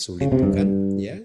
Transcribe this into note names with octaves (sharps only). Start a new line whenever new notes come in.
C#3
C3
G2
G2